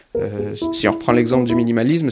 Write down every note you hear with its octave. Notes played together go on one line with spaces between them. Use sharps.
A#4
G#4
E4
E4
D#4
B3
E4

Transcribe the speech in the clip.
euh, si on reprend l'exemple du minimalisme,